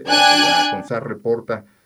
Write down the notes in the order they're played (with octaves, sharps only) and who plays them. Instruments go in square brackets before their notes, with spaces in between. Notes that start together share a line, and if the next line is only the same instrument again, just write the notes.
[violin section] D4 G5 G#5 F#6 G#6